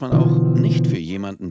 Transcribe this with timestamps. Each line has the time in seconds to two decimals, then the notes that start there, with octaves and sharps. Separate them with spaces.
0.12 B2 D3 E3 F3